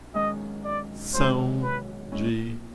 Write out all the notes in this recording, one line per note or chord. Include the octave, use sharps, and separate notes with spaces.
G#2 D#3 G#3 C#4 D#5
D5
F#2 D#3 G#3 C5
B4
G#3 C#4 E4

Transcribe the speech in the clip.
são de